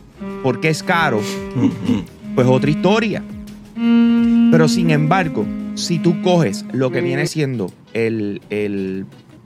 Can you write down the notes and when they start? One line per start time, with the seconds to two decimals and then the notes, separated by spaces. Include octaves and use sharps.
0.18 G3
0.69 G3
2.24 G#3
3.78 A#3
4.30 A#3
4.81 C4
5.33 G#3
5.84 G#3
6.87 F3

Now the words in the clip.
porque es caro, pues otra historia. Pero sin embargo, si tú coges lo que viene siendo el,